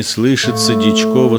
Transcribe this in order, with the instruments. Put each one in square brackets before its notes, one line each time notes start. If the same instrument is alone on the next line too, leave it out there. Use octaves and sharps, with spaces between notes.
[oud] A2 A3